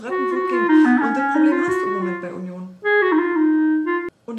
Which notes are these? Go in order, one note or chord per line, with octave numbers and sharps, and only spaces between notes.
F#4
F4
F#4
F4
D#4
B3
D#4
C#4
C#4
D#4
F4
F#4
F#4
F4
G#4
F#4
D#4
F4
D#4
F4